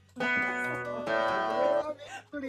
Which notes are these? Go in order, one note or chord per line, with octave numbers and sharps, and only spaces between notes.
A3 B3
F#3
B2
D4
A2 A3
F#3
D3